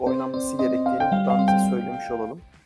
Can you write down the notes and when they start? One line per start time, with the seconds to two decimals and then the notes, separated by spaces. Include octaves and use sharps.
0.06 C4 C5
0.34 C4 D5
0.59 C4 D#5
0.86 C4 F5
1.00 G5
1.12 G3 F5
1.30 F5
1.39 C4
1.48 G5